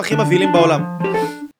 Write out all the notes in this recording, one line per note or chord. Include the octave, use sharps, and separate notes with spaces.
D3 D4
D4
D4
D3 F4
F3
F3 G4
A4
D4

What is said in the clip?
הכי מבהילים בעולם.